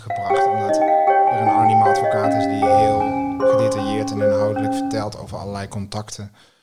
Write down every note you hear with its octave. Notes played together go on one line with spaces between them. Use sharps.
F5
G4 C#5 G5
D#4 D#5
G5
F5
G4 C#5 G5
G#5
D#4 G5
G5
G4 C#5 F5
D#5
C#4 F5
G#4 C5 G5
C#4 G#5
G#4 C5 C6
C#6
C6
C#4
G#4 C5
C#4